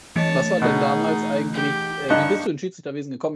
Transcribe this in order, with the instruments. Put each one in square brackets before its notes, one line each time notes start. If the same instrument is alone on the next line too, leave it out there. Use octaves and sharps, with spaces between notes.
[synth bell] E3 A3 D#5 [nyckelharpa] C#5 A5
[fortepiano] B2 [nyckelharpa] D#4 G#4
[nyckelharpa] G4
[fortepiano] G2 D#4 F#6 [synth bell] F5 [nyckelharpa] C#6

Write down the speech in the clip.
Was war denn damals eigentlich, äh, wie bist du in Schiedsrichterwesen gekommen?